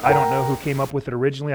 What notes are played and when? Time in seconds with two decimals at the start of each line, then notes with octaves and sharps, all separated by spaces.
0.03 F#5
0.06 G5
0.09 A#4
0.12 A#5